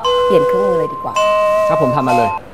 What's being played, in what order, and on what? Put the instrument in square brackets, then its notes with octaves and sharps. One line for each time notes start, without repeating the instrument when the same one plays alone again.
[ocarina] B4 [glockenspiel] C6
[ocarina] D#5 [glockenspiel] C6 E7
[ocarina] F5 [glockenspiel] A5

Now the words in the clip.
เปลี่ยนเครื่องมือเลยดีกว่าถ้าผมทำมาเลย